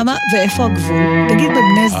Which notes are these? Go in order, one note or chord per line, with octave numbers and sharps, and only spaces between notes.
G#5
F#2
E3
B5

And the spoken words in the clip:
וכמה, ואיפה הגבול? נגיד בבני זוג.